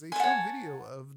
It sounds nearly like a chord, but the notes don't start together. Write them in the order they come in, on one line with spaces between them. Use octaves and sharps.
G#5 A5 F#5 C#5